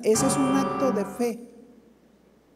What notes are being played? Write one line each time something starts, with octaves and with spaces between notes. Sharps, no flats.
D2 A2 C#3 F#3 G3 G4